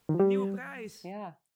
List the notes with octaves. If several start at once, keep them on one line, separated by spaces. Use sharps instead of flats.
D#3
F3
G3